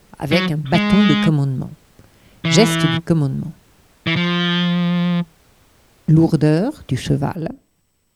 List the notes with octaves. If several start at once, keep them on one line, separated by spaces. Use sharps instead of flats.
F#3
G#3
E3
E3
F3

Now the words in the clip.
avec un bâton de commandement. Geste du commandement. Lourdeur du cheval.